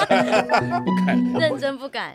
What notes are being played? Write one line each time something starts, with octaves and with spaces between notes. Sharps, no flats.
B3 D#5
B3
A5
B2
F#3 B5
B3
B2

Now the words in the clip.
不敢，认真不敢。